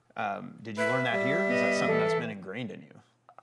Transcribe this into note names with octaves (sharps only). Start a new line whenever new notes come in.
B4 E5
G3
B3 D#5
E3 A4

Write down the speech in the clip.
Um, did you learn that here, or is that something that's been ingrained in you?